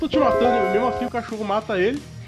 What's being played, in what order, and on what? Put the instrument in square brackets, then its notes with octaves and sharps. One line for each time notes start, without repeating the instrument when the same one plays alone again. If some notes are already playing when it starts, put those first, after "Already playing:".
[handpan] C5
E5
G#4
F#5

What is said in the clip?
tô te matando. E mesmo assim o cachorro mata ele.